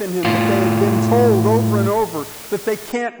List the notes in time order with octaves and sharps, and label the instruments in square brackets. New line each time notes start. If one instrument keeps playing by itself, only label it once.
[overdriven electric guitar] A2 F4